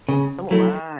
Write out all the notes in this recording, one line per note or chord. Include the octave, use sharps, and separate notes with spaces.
C#3
F#3 A3 E4